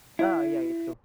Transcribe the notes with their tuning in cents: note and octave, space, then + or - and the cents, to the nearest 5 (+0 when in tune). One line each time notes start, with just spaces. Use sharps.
E4 +20